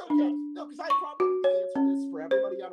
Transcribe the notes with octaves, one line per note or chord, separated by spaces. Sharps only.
D4
C#6
F#4
C#5
C#4
C5